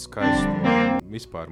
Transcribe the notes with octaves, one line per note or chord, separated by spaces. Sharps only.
F2 D3 G3 C4 D4
A#3 C4